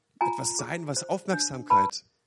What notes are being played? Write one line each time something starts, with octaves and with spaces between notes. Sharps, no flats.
F4 G#5 A#5
G#4
C5
D4
B4 A5 B5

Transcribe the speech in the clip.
etwas sein, was Aufmerksamkeit